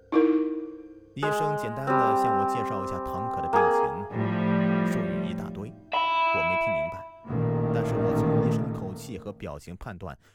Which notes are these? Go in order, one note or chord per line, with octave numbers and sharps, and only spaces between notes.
D#4 E4 A#4
G#3
G3 C4
A#3 G#4
A2 F3 G3
E5 B5
A1 A#2 D#3 A3 A#3